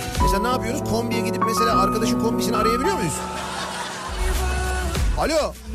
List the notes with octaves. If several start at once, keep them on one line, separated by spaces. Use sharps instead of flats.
F#3 B5
A2
A2
F#3
F#3 C#6
D#6
B2 D#6
B2
F#3
E6
F#3 D#6
A5